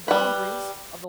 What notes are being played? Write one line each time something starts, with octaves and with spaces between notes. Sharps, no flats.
G3 B4